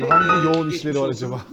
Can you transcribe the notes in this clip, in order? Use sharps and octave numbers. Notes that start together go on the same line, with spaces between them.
E6
F#6
D#6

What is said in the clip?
Hangi e, yoğun işleri var acaba?